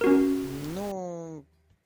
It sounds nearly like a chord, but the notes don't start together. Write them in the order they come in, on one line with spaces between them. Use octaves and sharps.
A#4 F#4 C#4